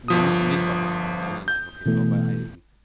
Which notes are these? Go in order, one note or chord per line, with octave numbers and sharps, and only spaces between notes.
G1 F3 D#6
G6
B2 E3 A3